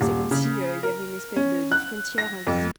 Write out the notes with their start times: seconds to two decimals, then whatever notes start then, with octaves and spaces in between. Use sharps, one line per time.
0.01 D#1
0.31 C#3
0.83 A#4
1.36 C#4
1.72 F#6
2.18 A#6
2.47 F2